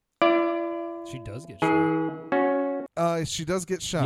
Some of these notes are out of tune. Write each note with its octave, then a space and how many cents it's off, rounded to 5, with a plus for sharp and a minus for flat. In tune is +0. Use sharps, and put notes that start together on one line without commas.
E4 +40 D5 +0
E3 -45 G#4 +10
C#4 +5 F#4 -15